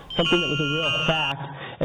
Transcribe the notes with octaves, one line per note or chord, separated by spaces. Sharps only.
G7
F#7
C#6 F6 D#7 F7
D#6 G6 D#7 F7
E7 F#7
F7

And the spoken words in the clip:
something that was a real fact.